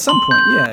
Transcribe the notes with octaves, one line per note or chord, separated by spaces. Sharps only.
C6 F#7
G6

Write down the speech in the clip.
some point, yeah,